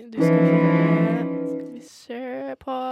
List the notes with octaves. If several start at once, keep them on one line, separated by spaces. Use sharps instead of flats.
E3 F3 C#4 D#4 B4